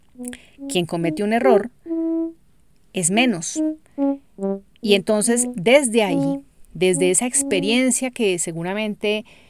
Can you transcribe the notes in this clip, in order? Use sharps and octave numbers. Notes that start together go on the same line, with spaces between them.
B3
C#4
D#4
G4
E4
E4
D#4
C#4
G3
A#3
B3
C#4
C#4
C#4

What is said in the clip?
Quien comete un error es menos. Y entonces desde ahí desde esa experiencia que seguramente